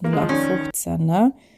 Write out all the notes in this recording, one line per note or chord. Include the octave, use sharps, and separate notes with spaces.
A#3
G#3
F3
D#3 C#4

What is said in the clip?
0815, ne?